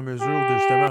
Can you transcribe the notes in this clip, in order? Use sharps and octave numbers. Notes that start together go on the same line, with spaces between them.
G4